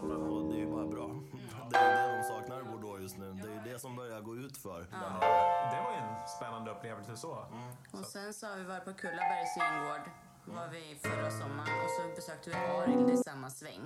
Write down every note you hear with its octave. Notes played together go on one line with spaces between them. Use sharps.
D#2
B2 G5
A4 C5 D5 F5 A5
G#5 G#6 A6
F#5 G5 A5
G#5
F5 A#5 D6 D#6 G#6 C7
A2 D#5 C6
A#4 C5 F5
F3 F#3
B3 C4